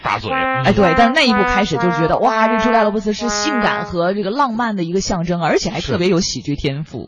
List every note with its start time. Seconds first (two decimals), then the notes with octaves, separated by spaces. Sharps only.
0.29 C4
0.78 C4
1.26 B3
1.74 A#3
2.23 A3
3.20 G#3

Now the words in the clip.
大嘴。嗯哎，，对，但是那一部开始就觉得哇，这茱莉亚·罗伯茨是性感和这个浪漫的一个象征，而且还特别有喜剧天赋。